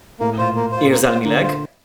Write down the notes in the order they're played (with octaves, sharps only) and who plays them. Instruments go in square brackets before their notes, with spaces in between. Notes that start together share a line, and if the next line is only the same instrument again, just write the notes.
[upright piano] A2 [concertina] A#3
[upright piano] A#2 [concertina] F4 C5
[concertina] A#3
F4 C5
A#3
F4 C5
[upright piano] D3 [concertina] A#3
[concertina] F4 C5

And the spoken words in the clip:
érzelmileg,